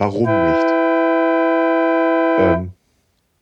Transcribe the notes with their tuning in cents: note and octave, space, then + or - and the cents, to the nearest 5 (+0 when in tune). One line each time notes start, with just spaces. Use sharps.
E4 +0 B4 +30 G5 +0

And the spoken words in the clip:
warum nicht. Ähm,